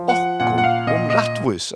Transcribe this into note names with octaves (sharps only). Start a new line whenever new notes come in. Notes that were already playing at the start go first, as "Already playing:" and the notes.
Already playing: F3
F#5
A#2 F#5
F#5
F5
A#2 D#5
D#5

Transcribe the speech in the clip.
okken om rettvis.